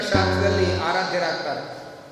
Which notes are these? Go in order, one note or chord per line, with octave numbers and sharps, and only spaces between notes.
F#2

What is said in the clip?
ಶ್ರಾದ್ದದಲ್ಲಿ ಆರಾಧ್ಯರಾಗ್ತಾರೆ.